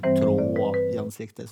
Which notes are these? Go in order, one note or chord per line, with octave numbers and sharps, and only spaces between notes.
G2 E3 G3 C4 C5
C5
D5
B4
B4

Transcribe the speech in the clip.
tråder i ansiktet.